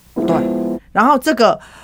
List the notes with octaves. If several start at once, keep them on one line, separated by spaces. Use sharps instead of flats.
F3 G#3 B3 E4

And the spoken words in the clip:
对，然后这个